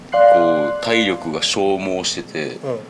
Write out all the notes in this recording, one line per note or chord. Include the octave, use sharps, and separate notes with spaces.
D5 F5 C6 F#6 C7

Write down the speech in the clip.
こう体力が消耗してて。